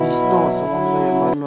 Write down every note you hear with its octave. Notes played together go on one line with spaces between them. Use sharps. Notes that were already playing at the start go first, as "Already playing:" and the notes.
Already playing: B2 E4
F#3
F#3
B2